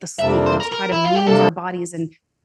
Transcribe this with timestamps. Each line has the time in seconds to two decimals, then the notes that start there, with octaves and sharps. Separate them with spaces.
0.19 F2 C3 G3 A#3 D4 E5
0.46 C5
0.60 A#4
0.72 A#4
0.92 E4
1.04 F4
1.15 G4
1.26 C3 G3 A#3 D4 A4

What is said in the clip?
the sleep let's try to move our bodies in